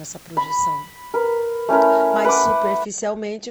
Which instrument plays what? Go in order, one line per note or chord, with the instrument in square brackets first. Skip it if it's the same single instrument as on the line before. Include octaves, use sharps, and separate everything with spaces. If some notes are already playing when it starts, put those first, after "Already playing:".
[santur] B5
A#4 B4
A3 C#4 E4 A#4
B4 F#5 D6